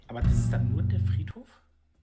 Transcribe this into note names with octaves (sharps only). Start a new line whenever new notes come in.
F#2 A#2